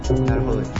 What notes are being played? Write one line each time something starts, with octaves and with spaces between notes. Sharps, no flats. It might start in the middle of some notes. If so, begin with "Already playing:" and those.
C3
C3